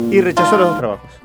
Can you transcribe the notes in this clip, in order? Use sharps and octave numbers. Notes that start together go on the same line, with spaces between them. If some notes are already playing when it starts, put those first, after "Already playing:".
Already playing: A#2
G#2 A#3 D4 F4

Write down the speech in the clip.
y rechazó los dos trabajos.